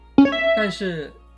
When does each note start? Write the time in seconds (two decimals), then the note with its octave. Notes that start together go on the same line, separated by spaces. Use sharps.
0.18 C#4
0.25 C#5
0.32 E5